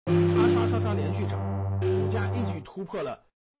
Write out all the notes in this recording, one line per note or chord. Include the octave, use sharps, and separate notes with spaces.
G2 E3 D4 F4
D4 F4
F#4